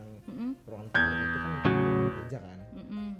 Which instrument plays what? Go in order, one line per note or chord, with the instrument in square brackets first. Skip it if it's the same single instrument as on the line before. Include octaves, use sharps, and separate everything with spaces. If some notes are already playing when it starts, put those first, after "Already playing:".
[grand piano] E2 G6 G#6
[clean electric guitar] A2 C#3 F#3